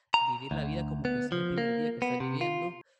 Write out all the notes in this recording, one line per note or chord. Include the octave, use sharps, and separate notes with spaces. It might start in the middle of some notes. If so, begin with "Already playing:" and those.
A#5
D2
B3
F3
A#3
B3
C3
F4